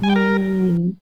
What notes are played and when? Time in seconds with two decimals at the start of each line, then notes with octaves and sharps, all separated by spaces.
0.03 G#5
0.10 G5
0.16 A#4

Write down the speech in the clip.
うん。